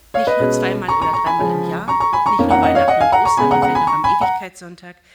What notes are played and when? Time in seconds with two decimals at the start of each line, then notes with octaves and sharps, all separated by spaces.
0.14 C#5 F5
0.27 B4 D#5
0.39 B2 G#3 C#4
0.88 A#5 C#6
1.02 A#5 C#6
1.13 A#5 C#6
1.26 G#5 B5
1.39 C#3 F3 G#3 C#4
1.88 A#5 C#6
2.00 A#5 C#6
2.13 G#5 B5
2.26 A#5 C#6
2.38 F2 D#3 A#3 C#4
2.50 F#5 A#5
2.63 D#5 F#5
2.75 C#5 F5
2.88 D#5 F#5
3.01 F5 G#5
3.12 F#5 A#5
3.25 A#5 C#6
3.37 C#3 G#3 B3 G#5 B5
3.51 F#5 A#5
3.62 F#5 A#5
3.75 G#5 B5
3.87 A#5 C#6
4.04 G#5 B5
4.21 F#5 A#5